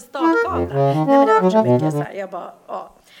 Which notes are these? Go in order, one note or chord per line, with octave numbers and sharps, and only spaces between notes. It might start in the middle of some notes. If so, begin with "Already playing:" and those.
E4
A#4
F2
C#3
D#3
C#4
A4
F#3
A3
B2
D#3
D3